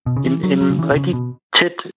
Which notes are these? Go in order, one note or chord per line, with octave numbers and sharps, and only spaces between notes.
B2
C#3
E3
F#3
F#3
C#3
E3
B2
C#3
B2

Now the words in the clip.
en, en rigtig tæt